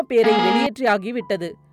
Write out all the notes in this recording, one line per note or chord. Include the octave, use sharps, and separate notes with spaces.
A#3 G#4
A#3